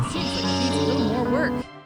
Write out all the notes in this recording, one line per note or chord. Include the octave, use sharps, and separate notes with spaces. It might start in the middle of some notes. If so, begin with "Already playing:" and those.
F#2
F#2
D3
C#2
B3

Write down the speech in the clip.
It seems like it needs a little more work.